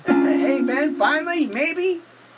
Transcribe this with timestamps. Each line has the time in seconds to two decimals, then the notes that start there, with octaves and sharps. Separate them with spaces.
0.08 C#4 D4 F4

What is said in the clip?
Amen. Finally, maybe.